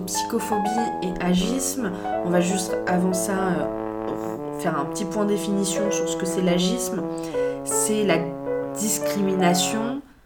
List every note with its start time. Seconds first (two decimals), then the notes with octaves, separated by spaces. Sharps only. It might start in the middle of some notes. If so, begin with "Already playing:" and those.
Already playing: G#2
0.15 A5
0.39 A5
0.52 G#5
0.63 E2 F#5
0.78 G#5
1.38 F#2
1.76 G#2
2.05 F#5
2.12 A2 E5
2.32 D5
2.50 F#5
2.69 B4
2.87 D5
3.12 E5
3.37 F#5
3.61 E5
4.36 D3
4.73 E3
5.76 C#5
5.85 B4
6.60 F#3
6.97 E3
7.34 C#3 B4
7.71 A4
8.09 G#4
8.46 B4
8.83 D3
9.01 D5
9.39 F#5
9.57 C#3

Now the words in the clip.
psychophobie et agisme? On va juste avant ça euh, faire un petit point définition sur ce que c'est l'agisme. C'est la discrimination